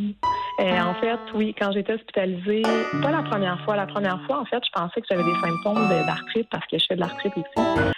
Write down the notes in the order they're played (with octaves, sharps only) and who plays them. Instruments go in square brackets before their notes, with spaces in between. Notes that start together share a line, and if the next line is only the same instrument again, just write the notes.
[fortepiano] B5
A3
[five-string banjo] D4 [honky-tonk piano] F#4 D#5 [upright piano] D6
[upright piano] D3
[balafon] F#3 A#3 E4 [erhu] D6
[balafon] E3 B3 [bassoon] F#4 [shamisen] D5 [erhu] E6
[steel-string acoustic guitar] C#4
[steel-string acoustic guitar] G3 E4 [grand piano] E5 A5
[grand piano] G#1 F2 F#6 [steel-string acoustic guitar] A#4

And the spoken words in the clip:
Euh, en fait, oui, quand j'étais hospitalisée, pas la première fois. La première fois, en fait, je pensais que j'avais des symptômes d'arthrite parce que je fais de l'arthrite aussi,